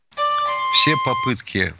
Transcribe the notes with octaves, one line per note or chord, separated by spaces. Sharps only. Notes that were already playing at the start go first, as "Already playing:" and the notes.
D5
C6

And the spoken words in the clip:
Все попытки